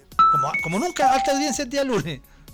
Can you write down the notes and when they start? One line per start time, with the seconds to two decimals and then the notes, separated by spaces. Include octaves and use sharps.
0.19 E6
0.54 C#7
1.02 G5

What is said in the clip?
Como, como nunca, alta audiencia el día lunes.